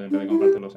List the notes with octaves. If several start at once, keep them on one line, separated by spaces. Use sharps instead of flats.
D4
E4
G4